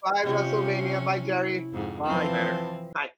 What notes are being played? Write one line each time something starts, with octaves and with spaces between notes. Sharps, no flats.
C3 C#4 F4 G4
E4
F2 G#2
E3 F3 C4 A5